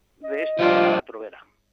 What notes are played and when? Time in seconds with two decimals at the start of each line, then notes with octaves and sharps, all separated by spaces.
0.24 D#5
0.59 F3 G3 D4 F4